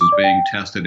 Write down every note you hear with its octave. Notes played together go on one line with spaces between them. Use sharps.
D6
D5
G5